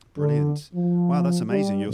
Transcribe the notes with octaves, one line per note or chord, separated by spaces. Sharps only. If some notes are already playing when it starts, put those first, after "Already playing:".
D3
F3
G3